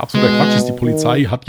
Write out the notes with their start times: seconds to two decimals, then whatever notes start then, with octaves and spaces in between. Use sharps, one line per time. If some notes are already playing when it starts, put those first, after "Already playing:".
0.15 B2 G#3
0.84 D#3